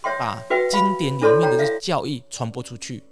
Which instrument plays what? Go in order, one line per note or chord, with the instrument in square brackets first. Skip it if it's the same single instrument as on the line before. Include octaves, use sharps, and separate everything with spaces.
[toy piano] C#5 E5 G5 C6
F#4 B4 E5 G5
F5 B5
D4 E4 A4 C#5 D5 C6
C#5 G5 A#5
E5 F5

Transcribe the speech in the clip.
把经典里面的这些教义传播出去。